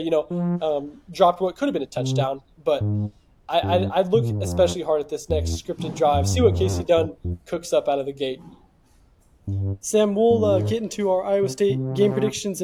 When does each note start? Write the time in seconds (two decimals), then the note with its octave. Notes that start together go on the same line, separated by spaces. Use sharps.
0.30 F3
1.97 C3
2.81 G#2
3.63 G2
4.15 C3
4.22 A#2
4.30 G#2
4.39 G2
4.47 F2
5.30 E2
6.14 F2
6.23 G2
6.33 F2
6.44 G2
6.53 F2
6.63 G2
6.73 F2
6.97 G2
7.24 F2
9.47 G2
10.30 G#2
10.40 G2
10.51 G#2
11.43 C3
11.69 C3